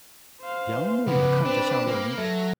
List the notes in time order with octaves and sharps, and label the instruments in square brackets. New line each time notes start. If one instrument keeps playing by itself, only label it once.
[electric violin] C5 F5
[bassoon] E3
[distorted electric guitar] C#3 F3 [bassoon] B3 [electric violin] B4 D6
[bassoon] C4 [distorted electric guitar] D4
[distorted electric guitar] A#3
[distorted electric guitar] F#3 [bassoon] A3 [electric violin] A#6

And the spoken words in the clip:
杨木也看着夏洛伊，